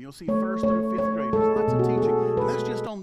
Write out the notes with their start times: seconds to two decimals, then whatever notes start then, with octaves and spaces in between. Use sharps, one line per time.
0.28 A3 C#5
0.63 A3 C#5
0.98 A3 C#5
1.33 G#3 A4
1.56 G#4
1.68 B2
1.79 F#4
1.98 G#4
2.03 G#3 A4
2.37 G#3 B4